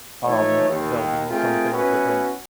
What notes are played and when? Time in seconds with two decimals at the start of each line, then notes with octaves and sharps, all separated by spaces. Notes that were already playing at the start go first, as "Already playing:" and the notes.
0.25 E3 F3 A3 D#4 C#5
0.68 D#2
1.30 A3 C4 F4 G#4 A#4 G5
1.71 B3 C#4 E4 F#4 B4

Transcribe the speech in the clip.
Um, there'll be some things that don't